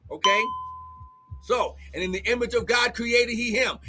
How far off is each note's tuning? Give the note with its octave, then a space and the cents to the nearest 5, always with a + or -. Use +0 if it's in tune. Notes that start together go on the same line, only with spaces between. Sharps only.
C6 -45